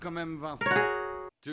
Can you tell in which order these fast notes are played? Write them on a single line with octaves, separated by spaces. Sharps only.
A#4 C#5 F#4 G#4